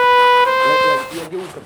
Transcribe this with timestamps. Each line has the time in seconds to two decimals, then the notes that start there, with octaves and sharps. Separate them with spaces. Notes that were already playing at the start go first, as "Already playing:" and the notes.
Already playing: B4
0.47 C5